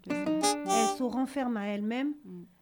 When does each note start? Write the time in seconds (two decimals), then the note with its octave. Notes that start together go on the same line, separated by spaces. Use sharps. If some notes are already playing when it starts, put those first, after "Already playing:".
0.10 D4
0.26 D#4
0.43 D4 G#4
0.68 G4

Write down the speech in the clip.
Ça. Mm. Elles se renferment à elles-mêmes Mm.